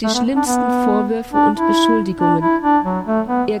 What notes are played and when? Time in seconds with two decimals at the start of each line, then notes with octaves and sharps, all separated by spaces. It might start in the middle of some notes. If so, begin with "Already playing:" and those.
0.04 A3
0.14 B3
0.36 D4
0.46 B3
1.33 D4
1.54 E4
2.19 D4
2.41 E4
2.63 D4
2.84 F#3
3.06 A3
3.27 B3